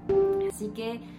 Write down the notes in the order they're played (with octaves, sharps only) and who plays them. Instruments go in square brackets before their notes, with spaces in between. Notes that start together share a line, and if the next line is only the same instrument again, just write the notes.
[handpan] G4